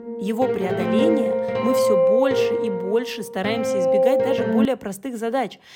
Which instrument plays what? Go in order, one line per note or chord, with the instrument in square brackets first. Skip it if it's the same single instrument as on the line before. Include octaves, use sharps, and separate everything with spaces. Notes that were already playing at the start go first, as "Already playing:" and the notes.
Already playing: [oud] A#3
A#3
G3
A3
C4
A#3
A#3
C4
A#3
C4
A#3
A3